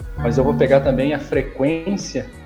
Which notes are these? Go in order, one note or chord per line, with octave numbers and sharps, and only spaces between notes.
D2 D3 A#3 A6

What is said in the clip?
mas eu vou pegar também a frequência